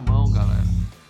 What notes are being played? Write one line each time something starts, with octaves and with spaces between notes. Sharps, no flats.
G#1 F2